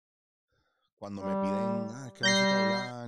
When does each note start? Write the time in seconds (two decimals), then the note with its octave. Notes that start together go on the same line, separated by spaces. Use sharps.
1.19 G3
2.23 G3 G6 A#6 C7